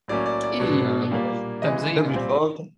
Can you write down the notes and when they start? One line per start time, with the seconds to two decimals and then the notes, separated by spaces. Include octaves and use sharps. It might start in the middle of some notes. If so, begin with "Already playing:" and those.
0.08 A2 F#3 A#3 C#4 D5
0.26 D5
0.44 D5
0.60 B2 F#3 B3 D4
1.11 A#2 G3 A#3
1.62 C#3 E3 G#3 D#5
2.14 A#2 G3 C4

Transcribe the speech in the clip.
E aparece. estamos aí, Estamos não de é? volta.